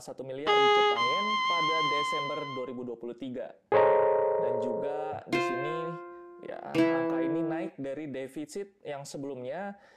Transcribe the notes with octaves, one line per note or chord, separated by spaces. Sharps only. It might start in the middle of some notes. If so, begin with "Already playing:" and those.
G#4
C6
G#4 A4 C5 C#5 D#5 A#5
F4 C5
E3 E4